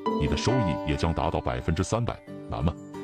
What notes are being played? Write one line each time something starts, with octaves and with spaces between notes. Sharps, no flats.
A3 A#3 C4 B5
D4 G5 B5